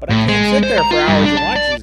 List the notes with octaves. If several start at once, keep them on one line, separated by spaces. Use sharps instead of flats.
A2
G#3
C5
A#5
F4
G2
D4
A5
D5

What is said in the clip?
but I can't sit there for hours and watch these